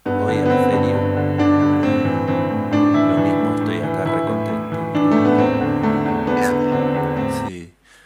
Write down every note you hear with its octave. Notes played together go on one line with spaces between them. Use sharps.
G2 B3
D3
B3
D3 C4
G2
G2
D3
D3 D4
G2
A2 C4
E3
E3 C4
A2
A2 D4
E3 E4
E3
A2
A2
E3
E3 E4
A2
A2
E3
E3 D4
A2 A3
B3
E2 C4
D3
D3 A3
E2
E2 B3
D3
D3 C4
E2
A2 C4